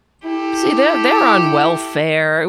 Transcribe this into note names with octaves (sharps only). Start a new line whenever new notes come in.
E4 G4 A4